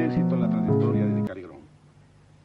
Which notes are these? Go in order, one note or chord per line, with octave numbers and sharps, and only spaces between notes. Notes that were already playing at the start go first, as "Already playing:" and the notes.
Already playing: B2 F#3
F3
A3
A2 C#3
G#3